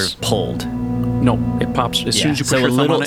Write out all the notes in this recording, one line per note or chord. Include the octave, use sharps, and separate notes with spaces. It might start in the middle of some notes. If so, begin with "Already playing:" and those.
F1 A#1 A#2 B3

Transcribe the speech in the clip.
sort of pulled? No, it pops as yeah. soon as you push so your thumb little, on it.